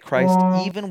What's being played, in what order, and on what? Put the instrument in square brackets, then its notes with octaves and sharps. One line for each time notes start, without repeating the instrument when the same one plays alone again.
[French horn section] F#3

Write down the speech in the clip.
Christ even